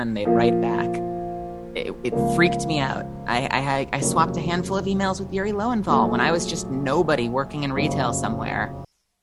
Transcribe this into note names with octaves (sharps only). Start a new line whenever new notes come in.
A#2 F3 A#3 F4
C#2 C#3 F3 A#3
F1 F2 C#3 F#3 A#3
A#1 A#2 F#3 A3
F#1 F2 C#3 F#3